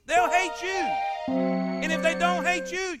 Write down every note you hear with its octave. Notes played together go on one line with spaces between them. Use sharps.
A#4 D#5 F5 A#5
G5
F#3 C4 E5 C#7
C5 D5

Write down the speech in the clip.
they'll hate you. And if they don't hate you,